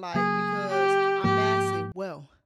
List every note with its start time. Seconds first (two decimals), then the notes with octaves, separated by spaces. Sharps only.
0.13 C#3 F#3 A#3 G#4
0.69 G4
1.24 G#2 F3 A#3 G4